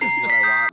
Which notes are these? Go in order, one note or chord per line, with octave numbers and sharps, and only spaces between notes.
A#5 C7
B6
D#6 G6